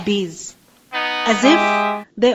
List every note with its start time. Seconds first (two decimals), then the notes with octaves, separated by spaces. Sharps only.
0.94 B3 D#4
1.43 G#3 G4 E5 D#6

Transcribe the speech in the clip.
bees. As if they